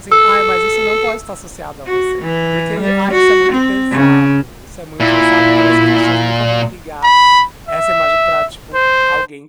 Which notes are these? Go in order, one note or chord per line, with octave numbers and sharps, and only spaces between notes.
A4 E6
F#4
E3
G3
F#4
C4
C#3
A#2 E4
B5
E5
C5